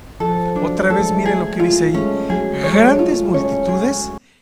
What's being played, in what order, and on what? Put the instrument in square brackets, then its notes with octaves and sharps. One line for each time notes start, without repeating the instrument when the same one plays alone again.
[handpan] F3 [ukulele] A4
[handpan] F#3 [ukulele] D4
[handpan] A3 [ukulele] A4
[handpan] G#3
A3
[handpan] A3 [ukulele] G#4
[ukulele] F4
[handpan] A3
[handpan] G#3 [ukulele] C#4
[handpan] F#3 [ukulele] G#4
[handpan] G#3 [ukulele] C#5
[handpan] A3
G#3
[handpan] A3 [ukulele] F4
[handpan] C#4 [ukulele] C#5
[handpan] F#4 [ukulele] G#4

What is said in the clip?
Otra vez miren lo que dice ahí. Grandes multitudes